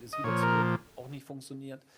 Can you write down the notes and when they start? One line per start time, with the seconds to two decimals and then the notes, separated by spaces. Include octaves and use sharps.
0.13 D#5
0.24 A#2 F3 C#5
0.43 A#4